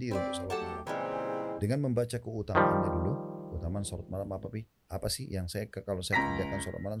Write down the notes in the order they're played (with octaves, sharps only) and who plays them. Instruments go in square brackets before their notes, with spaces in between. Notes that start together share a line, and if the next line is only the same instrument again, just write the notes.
[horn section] C4 [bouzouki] B4 C5 D5
[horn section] F#3 A3 G4 [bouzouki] A4 F#5 A5
[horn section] A#2 C#3 C4 [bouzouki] E3 G3 G#3
[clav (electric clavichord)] D#3 F3 G3
[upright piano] C#2 A#5 A#6 B6